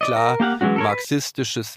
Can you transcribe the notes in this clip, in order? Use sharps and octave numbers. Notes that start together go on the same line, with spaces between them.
D5 D#5
A#4
A#3 G4 F5 F#5
E3 F#3 G#3 C#4 F#4
A4 A#4 C#5
B4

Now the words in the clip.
klar, marxistisches